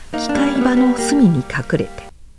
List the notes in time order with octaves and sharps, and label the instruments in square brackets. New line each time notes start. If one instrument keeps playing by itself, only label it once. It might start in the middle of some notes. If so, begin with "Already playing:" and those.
[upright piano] A#3 [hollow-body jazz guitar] D#4
[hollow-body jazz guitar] D4
[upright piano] G3
[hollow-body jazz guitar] C#4
[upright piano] G3
[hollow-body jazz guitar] B3
[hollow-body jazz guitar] B3 [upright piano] G4
[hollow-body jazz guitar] A#3 [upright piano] G4